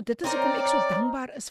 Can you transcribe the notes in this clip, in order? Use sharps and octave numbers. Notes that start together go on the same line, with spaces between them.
C4 D#4 A#4 C#5 D5